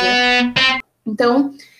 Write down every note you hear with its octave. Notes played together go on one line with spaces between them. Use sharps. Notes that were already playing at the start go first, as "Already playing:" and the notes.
Already playing: B3
C4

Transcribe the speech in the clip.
né? Então,